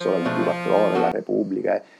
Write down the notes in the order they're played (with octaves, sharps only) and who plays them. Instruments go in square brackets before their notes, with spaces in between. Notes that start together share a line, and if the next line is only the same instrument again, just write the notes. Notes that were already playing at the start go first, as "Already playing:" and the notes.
Already playing: [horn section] F3
[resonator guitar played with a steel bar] B2 A3 D4 G#4
B3 F#4 A4